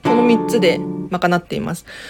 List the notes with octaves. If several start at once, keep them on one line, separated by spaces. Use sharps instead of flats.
D3 F3 F#3 G#3 D4 A4